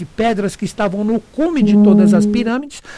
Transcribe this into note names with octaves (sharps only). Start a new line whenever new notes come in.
G#3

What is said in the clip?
e pedras que estavam no cume de todas as pirâmides,